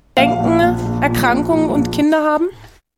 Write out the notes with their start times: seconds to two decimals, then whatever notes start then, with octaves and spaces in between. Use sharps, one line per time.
0.17 A#1 F5
0.40 A#1
0.62 A#1
0.85 A#1
1.07 A#2
1.30 A#1
1.52 A#1
1.75 A#1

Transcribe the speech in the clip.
denken, Erkrankungen und Kinder haben?